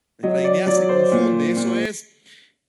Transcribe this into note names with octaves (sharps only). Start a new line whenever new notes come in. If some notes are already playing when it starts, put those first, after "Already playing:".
F#3 D#5
D5
F#3 D5
C5
A#2
A#2